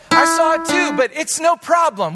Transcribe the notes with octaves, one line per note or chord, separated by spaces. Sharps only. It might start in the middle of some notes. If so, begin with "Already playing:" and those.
E4
D4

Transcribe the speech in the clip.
I saw it too, but it's no problem.